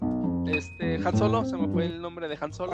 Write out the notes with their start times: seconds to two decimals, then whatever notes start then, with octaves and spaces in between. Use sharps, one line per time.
0.02 B1
0.23 F2
0.53 D#7
0.82 E2
0.97 G2
1.13 A2
1.40 C4
1.59 G2
1.74 F3